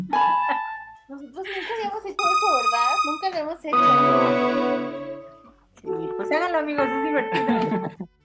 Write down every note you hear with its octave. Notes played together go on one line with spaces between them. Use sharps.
G#5 A5 B5
D#6
D3 B3 E4 C#5 D#6
F#4 A4
A4